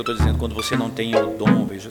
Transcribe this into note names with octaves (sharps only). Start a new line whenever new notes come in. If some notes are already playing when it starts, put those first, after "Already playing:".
E6
D#2 B2
D6
C3
E4 G#4 A#4 C5 C#5 F5
C3 D#3 F#3 G#3 B3 C4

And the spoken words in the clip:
eu estou dizendo, quando você não tem o dom, veja,